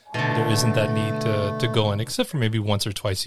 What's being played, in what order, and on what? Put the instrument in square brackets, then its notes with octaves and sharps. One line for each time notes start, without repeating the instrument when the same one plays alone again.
[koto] B2 D3 [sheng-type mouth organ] A3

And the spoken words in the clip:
where there isn't that need to to go in, except for maybe once or twice